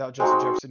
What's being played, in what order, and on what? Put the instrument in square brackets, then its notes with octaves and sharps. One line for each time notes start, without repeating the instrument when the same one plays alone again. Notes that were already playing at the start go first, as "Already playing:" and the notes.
[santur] G#3 C4 D#4 F#4